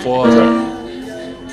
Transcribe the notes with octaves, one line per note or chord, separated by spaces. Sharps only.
A#3 E4 A#4 D5